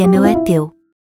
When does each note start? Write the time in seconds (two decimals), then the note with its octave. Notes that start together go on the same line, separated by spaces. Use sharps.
0.04 G4
0.14 C4
0.24 F4
0.35 E4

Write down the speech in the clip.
é meu é teu.